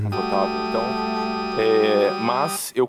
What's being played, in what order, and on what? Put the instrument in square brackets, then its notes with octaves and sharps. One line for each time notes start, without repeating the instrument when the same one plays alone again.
[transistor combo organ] G3 D#6 [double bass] A3 [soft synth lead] F#4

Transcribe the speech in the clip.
uhum. confortável. Então, é, mas eu